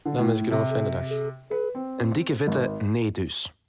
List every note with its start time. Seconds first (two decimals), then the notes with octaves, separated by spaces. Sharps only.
0.05 D3
0.18 A2
0.51 C3
1.51 B4
1.75 C4
2.47 G#1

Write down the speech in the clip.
Dan wens ik u nog een fijne dag. Een dikke vette nee dus.